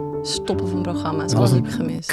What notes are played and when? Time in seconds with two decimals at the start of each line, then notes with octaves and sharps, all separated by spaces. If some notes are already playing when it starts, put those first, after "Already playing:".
Already playing: D3 A4
0.13 A4
0.34 G3
0.53 G2
0.73 D4
0.93 D4
1.12 G3
1.33 D3
1.53 A2
1.73 B3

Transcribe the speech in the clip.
stoppen van programma's, Het alles was heb ik gemist.